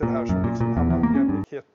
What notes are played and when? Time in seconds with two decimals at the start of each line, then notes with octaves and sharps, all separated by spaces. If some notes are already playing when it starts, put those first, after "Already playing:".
0.03 A#2
0.29 F#2
0.44 A#2
0.61 A#2
0.77 E2
0.90 E2
1.03 A#3
1.15 C#4
1.29 G2